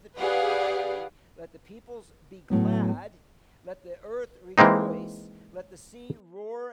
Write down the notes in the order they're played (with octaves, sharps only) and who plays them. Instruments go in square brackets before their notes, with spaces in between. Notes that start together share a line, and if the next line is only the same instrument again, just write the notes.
[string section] G4 G#4 B4 D5 F5 F#5
[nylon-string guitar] A2 F#3 B3
[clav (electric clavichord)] E3 G#3 A#3 C4 D#4